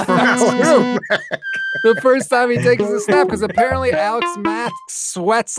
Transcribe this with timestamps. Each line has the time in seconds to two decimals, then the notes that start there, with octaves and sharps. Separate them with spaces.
0.08 B3
1.44 G6
2.32 A5
2.56 B2
2.79 G#3
3.12 F#4
3.31 E2
3.58 F5
3.71 F2
3.93 D#4
4.22 F4
4.45 E4
4.66 C6